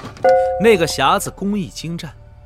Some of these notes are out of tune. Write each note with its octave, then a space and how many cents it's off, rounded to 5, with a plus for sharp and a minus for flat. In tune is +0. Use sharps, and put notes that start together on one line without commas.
C5 +0 F#5 -30